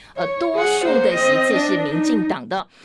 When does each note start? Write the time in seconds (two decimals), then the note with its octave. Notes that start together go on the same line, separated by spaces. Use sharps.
0.17 C#5
0.54 G#4 F#5
0.84 A#3 C5
1.13 C4 D#5
1.54 D4
1.91 D#4